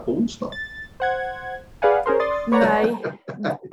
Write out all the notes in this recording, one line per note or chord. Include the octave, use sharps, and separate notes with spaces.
A6
C5 F#5 G#6
G#4 B4 D5 F5 F#5 G#5
C#4 G#4 A#4 C5
D5 C6 D#6 A6
B4 C#5 D5 F#5 A#5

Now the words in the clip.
på onsdag? Nej,